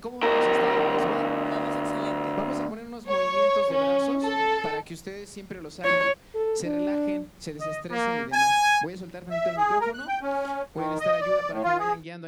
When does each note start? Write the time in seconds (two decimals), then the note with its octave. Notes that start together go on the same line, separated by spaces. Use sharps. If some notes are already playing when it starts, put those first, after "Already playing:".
0.23 D2 A#4
3.10 C#5
3.73 C#4
4.23 A4
5.84 C#5
6.35 A4
6.65 D4
7.60 D#5
7.91 A#3
8.32 G#5
9.31 E5
9.57 G#4
9.81 A#4
9.94 F#6
10.08 G5
10.21 C#4
10.75 D#3
11.00 D#5
11.21 D5
11.51 A2
11.64 F4
11.79 G#4